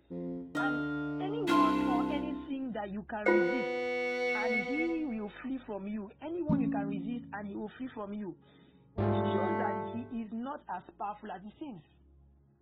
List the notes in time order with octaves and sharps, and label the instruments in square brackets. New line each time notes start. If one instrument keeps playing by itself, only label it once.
[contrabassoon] F2
[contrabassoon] D3 [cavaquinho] D#5 F5
[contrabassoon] C2 [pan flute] D4 [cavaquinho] E4 F4 C6
[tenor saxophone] B3 [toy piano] F4 C5
[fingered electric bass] E3 A3 B3 C#4
[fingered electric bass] G#2 [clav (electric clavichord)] G3 F4 G#4 [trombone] A3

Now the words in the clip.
And anyone or anything that you can resist, and he will flee from you, anyone you can resist and he will flee from you, shows that he is not as powerful as he seems.